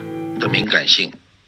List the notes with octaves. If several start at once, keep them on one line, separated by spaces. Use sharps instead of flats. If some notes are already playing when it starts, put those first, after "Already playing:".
Already playing: A2 E3 G5
A2 E3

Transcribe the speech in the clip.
的敏感性